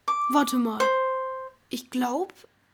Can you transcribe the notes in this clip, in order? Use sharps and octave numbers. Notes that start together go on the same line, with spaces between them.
D6
C5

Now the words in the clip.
warte mal. Ich glaube,